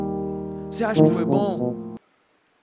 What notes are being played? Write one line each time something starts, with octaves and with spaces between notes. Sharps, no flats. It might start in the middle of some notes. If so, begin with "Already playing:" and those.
Already playing: D#2 D#3 G3
A2 D#3 F3 A#3
C#3
B2